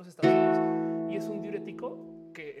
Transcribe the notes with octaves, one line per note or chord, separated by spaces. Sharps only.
E3 A3 F#4